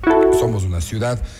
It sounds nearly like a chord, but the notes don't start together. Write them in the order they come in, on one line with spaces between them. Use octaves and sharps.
F#4 E4 A4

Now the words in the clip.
Somos una ciudad